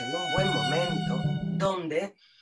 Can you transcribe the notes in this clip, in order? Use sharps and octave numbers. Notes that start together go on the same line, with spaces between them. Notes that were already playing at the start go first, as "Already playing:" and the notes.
Already playing: F#5
D3 F#3
E3 G3
E3 G3
D3 F#3
E3 G3